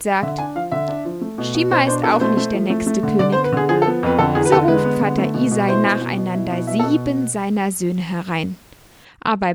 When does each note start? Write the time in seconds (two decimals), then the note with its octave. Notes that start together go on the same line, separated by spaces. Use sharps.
0.23 D3 E5
0.38 D4 G#5
0.55 F3 F5
0.72 D3 E5
0.88 D4
1.05 F3
1.21 A3
1.38 B2
1.54 B2
1.71 B2 C5
1.87 D4 C5
2.03 B2 A4
2.20 A3 C5
2.37 A3
2.53 F3
2.70 A3
2.87 A3
3.03 D3
3.19 D3 D5
3.32 C5
3.36 B3
3.44 B4
3.53 D3 G#4
3.69 F3 G#4
3.82 A4
3.86 B3
4.03 F2 B4
4.19 D3 A4
4.35 E2 G#4
4.46 B4
4.52 D3 A4
4.68 G#3 B4
4.85 B3
5.01 D3
5.18 A3
5.34 B2
5.51 B2
5.68 E4 C5
5.85 B2
6.01 B2
6.18 B2
6.34 E4
6.51 B2
6.67 B2 E5
6.79 A4
6.83 B2